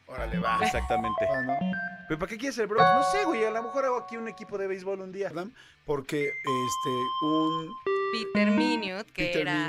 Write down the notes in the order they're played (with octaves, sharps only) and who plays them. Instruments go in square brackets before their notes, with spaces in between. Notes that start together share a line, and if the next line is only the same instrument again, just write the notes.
[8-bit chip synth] G#1
F3
C#6
F#5
B1
F#5
C6
E5
A6
F5
F#3
G6
[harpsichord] C#5 F#5
[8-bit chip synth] C7
C6
G4
G#3
D#4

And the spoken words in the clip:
Órale, va. exactamente. Ah, ¿no? ¿Pero para qué quieres el Bronx? No sé, güey, a lo mejor hago aquí un equipo de béisbol un día. ¿Verdad? Porque este, un Peter Minute, que Peter era...